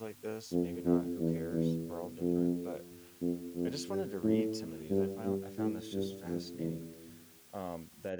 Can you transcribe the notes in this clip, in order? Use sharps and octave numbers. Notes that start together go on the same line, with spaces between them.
F2
F2
E2
E2
F2
F2
F2
G2
A2
G2
G2
A2
G2
F2
E2